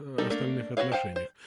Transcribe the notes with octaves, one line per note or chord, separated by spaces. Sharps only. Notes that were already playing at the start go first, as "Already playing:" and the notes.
G3 D#4 A4 A#4
A3 A#3 D4 A#4
F#4 A#4 B4 C#5 F5
C5 F5 G5 A5
C5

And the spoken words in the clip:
э, остальных отношениях.